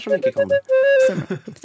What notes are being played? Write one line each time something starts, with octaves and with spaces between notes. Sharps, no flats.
C#5
C5
C#5
C#5
C5
C#5
C5